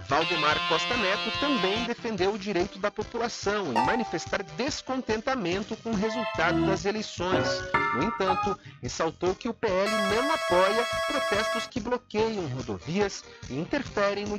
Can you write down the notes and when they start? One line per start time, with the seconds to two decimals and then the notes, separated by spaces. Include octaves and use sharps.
0.22 F4 C5
3.76 G4 A5 A#5
5.97 E5 A5 C6
6.35 D#2 E4 E5 F5 B5
7.32 B1 C4 F#6
7.45 C#5
7.74 A#5 D6 E6 F6 A6 C7
8.27 G#5 D#6
9.86 E5 C#6 G#6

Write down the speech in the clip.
Valdemar Costa Neto também defendeu o direito da população em manifestar descontentamento com o resultado das eleições. No entanto, ressaltou que o PL não apoia protestos que bloqueiam rodovias e interferem no